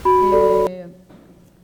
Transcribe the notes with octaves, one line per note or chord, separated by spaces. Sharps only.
F#4 B5
A4 D5